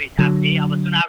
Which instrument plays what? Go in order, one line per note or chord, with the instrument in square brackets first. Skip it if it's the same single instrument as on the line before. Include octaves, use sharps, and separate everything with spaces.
[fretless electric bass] D3 F#3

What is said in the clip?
हिसाबले। अब चुनाव